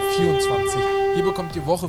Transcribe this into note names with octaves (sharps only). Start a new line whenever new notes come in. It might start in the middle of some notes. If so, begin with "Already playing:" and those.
Already playing: G4
G4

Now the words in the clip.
24. Hier bekommt ihr Woche